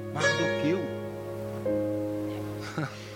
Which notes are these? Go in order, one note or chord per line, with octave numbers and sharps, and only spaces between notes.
A#4 C#5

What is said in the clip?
Mardoqueu.